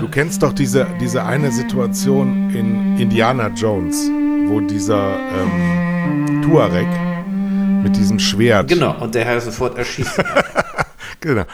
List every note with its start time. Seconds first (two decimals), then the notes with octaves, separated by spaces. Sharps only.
0.24 G3
0.82 F3
1.40 A#3
1.69 G3
1.98 G3
2.56 G3
3.14 A#3
3.72 D4
4.89 C4
5.46 F3
6.05 D3
6.62 F3
7.21 G3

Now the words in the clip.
Du kennst doch diese, diese eine Situation in Indiana Jones, wo dieser ähm, Tuareg mit diesem Schwert. Genau, und der Herr sofort erschießt. genau.